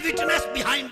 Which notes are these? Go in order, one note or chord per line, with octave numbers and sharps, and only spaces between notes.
F#4 A#4 D5 D#5 F5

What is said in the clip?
witness behind